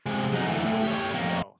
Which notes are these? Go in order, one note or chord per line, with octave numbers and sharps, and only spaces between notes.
C3 G#3
F#3 D#4
D2 E3
A2
G4 C#5
F2 A#3